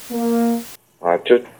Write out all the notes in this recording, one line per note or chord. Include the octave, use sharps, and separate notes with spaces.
A#3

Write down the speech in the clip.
啊，就